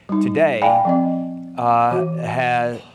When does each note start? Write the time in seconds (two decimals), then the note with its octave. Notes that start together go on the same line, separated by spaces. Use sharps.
0.09 G3 D#4
0.62 D5 F5 G5 G#5 B5
0.85 F3 C4 D#5
1.91 E3 F#4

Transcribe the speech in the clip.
today uh, has